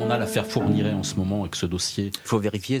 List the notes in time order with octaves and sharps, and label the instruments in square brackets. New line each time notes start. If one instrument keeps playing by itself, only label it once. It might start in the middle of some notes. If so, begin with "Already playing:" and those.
Already playing: [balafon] G3 B3 [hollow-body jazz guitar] A3
[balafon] D3 G3 B3 D4